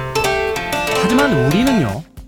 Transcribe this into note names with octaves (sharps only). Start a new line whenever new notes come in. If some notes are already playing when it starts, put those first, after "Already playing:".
Already playing: C3
A4
A3 G4
F3
D4
A2 A3
C4
D4
A3 C4
F3
A3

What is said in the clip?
하지만 우리는요,